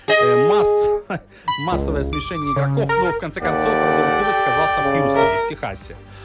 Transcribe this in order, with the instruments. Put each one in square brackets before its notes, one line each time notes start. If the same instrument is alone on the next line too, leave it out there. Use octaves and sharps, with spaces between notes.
[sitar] G#4 D#5
[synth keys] B5
C#2
D6
C#3
A#4
[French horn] D#2 [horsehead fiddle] G4 A4 [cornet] D5 [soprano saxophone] F#5
[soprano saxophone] G5
[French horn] C#3
[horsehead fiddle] A#4 [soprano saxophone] E5